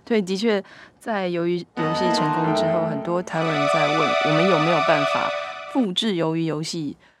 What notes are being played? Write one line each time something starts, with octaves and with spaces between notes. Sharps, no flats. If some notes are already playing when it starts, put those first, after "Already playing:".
F#2 B3 A4 D#5 F#5
A#3 E4
D#4 A#4 C6
F#2 A3 G5
D5 E5 F#5 D6 D#6